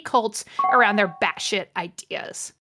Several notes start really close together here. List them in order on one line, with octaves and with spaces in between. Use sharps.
C#6 F#5 G5